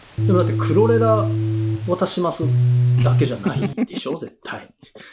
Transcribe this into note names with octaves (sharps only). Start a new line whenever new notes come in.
A2
B2
C#3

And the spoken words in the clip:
でもだって黒レラ渡しますだけじゃないでしょ 絶対。